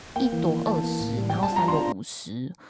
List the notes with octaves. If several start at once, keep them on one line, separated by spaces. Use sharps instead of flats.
A#3 G5
E3
A#3
E3 A5
A#3
A2
G3
G3 G5
A5
F4 A#5
D4 C6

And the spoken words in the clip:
：“一朵二十，然后三朵五十。”